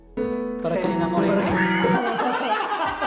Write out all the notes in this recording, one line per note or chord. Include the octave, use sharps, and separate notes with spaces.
A3 B3
E3 F#3
F3 G3
E3 F#3
F#3